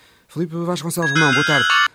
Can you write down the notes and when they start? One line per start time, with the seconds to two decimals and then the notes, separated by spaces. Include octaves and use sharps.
1.02 G#6
1.16 E6 F#6 G6 C7 D#7
1.32 F6 C7 F7
1.49 G#6 C7 F#7
1.70 C#6 D6 A6 C#7 F7 F#7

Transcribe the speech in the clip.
Felipe Vasconcelos Romão, boa tarde.